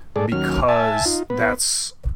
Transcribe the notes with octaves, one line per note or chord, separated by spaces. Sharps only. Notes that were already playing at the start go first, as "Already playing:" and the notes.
G#2 G#4 A4 D5
D#2 F#3 C#4 F6
E5 G#5 A5
D#4 F4
B3 B4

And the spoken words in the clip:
because that's.